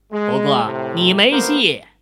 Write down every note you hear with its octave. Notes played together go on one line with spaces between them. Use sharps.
G#3
A2 C3
A1 A#3 B3 A#4 C5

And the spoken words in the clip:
不过你没戏。